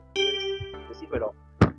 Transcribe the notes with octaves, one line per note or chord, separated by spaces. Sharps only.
G4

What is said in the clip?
que quieres decir, pero